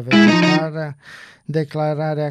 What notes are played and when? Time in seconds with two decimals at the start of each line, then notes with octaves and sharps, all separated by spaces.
0.12 G#3 E4
0.28 F3 D#4
0.43 D#4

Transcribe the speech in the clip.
vegetară, declararea